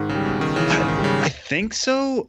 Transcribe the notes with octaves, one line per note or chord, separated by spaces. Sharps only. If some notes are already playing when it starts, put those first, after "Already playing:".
Already playing: G#2 D#3
C#3
G3
B2
C#4
D#3
C#3 E3
C#3
G#2
D#3
G3
C#3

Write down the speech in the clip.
I, I think so.